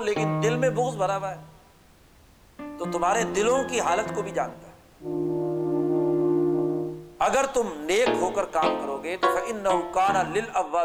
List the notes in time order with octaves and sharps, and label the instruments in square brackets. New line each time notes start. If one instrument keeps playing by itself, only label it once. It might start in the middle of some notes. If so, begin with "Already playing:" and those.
[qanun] D#3
[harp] D4
F3
F2
G#5
C5
E3
[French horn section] D#3 D4 F4
[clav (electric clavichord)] A#2 A3 D#4 G#4
F3 A3 C4 D#4
F4 F#4 B4 C#5
F3 E4
D#2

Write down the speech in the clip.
لیکن دل میں بغض بھرا ہوا ہے۔ تو تمہارے دلوں کی حالت کو بھی جانتا ہے۔ اگر تم نیک ہو کر کام کرو گے، تو فن نہ لل ابا